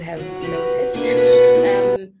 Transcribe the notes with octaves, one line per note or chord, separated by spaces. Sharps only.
F#3 F#4
F#4 G4 B4 A#5
B2 A#3 D4 G#5
B4 C#5
F#5 A5
B3 D#4 E4